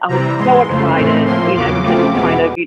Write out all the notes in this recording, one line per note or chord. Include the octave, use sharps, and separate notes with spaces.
C3 E3 G3 C4 A#5
G#2 E3 G#3 C6
F2 C#3 F3 A3
A2 E3 A3 C4
A2 F3 A#3 C6
E2 C#3 F#3 D6
C#3 F3 A3 C4
E2 B2 G#3 B3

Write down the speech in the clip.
I was so excited, you know, because it's kind of, you